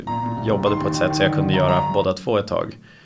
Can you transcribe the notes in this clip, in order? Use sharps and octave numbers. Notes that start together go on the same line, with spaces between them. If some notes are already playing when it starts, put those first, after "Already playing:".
A#2 A#5
A#2
C2
C2
D#3 C6
D#2
D#3
D#3
D3
D3
G2 A#5
G2 A#5